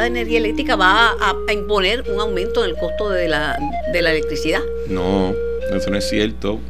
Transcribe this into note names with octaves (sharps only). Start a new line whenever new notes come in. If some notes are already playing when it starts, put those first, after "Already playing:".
Already playing: F4
D#4
G#4
A#4
G#4
A#4
D#5
F5
G#5
F5
D#5
C5
A#4
A#4
A#4
C5